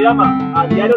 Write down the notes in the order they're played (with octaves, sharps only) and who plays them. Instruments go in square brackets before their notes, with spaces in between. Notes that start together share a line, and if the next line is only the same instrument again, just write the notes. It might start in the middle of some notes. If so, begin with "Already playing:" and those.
Already playing: [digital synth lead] C#4
[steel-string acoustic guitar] D2
[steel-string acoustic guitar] G3 [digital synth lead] C4
[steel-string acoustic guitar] D3
D3
A3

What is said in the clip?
llama A Diario